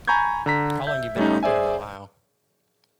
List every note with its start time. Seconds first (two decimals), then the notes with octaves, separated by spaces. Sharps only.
0.08 G#5 A#5 B5 C#6 G6 G#6
0.46 D3 A#5 B6
0.87 E5 G6
1.16 G3 A3 C#4 D#4
1.43 G#4 C5 D5 E5 G#5